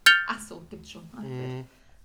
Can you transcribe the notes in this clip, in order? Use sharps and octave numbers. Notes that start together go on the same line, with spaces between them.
F6 G6 A6 C#7 F7 G7